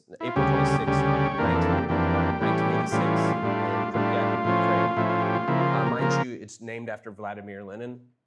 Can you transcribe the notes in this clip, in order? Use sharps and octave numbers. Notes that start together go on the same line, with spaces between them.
E4
F4
D2 C#3 G3 C#4 G4
D2 C#3 G3 C#4
D5
C#5
F2 E3 A#3 D4 A#4
A4
G4
F2 E3 A#3 D4 G4
A2 E3 G3 C#4
A2 E3 G3 C#4 F4
A2 G3 D4
A2 G3 D4 F4
A2 F3 C#4
A2 F3 C#4 E4
F4
G4
F4
C#3 F3 A#3 E4
F4
G4
A#4
C#3 F3 A#3